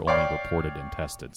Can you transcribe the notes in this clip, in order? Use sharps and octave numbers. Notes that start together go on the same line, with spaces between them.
C#5 D5 F5 G5 D6